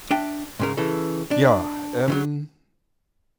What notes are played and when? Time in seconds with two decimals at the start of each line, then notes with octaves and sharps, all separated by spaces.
0.11 D4 E5 G5
0.60 G#2 C#3 A#4
0.77 C#3 E3 A4
1.31 D4
2.08 C#3 E3 F#3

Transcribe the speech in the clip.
Ja, ähm,